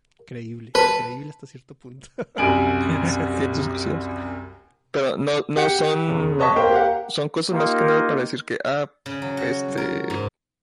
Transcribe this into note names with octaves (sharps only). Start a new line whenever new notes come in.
B4 A5
C2 F#2 G#5 D7 F#7
G4 F#5 C#7
E2 C#3
B4 C#5 D#5 A5 C#6 B6
A#3 A#4 C5 F5 G5
G4 A#4 F5 F#5
A#3 D#4 F4 G4 A#4
C#3
F#3
F#4
A#4
G#2